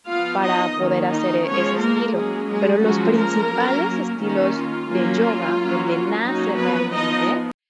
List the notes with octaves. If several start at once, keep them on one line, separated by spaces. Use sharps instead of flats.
F3 B3 F4 F5
D#4 D#5
D#3 A#3 C#4
D#4 D#5
F3 G#3 B3 C#4 C#5
A#3 A#4
F#3 G#3 A#3 C#4 G#4
G#3 G#4
F3 F#3 G#3 C#4 F#4
A#3 A#4
F#3 C#4
D#3 A#3 C#4
F4
F#3 A#3 C#4
F4
F#3 A#3 C#4
F4
F#3 A#3 C#4 D#4
B3 B4
F3 B3 D#4 D#5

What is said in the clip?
para poder hacer e, ese estilo. Pero los principales estilos de yoga, donde nace realmente,